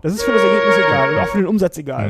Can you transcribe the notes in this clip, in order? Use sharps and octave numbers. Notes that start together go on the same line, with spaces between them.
A#4 C#5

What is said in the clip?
Das ist für das Ergebnis egal und ja. auch für den Umsatz egal.